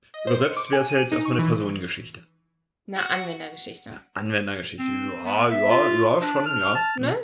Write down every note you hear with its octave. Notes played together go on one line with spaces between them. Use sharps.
D#5
C5
C#7
D6
G#5
D#7
D#4
C#6
E3
F#4
C4
B3
E5
F4
D4
F6
A5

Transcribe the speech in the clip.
übersetzt wäre es ja jetzt erstmal eine Personengeschichte. Eine Anwendergeschichte. Anwendergeschichte. Ja, ja, ja, schon, ja. Ne?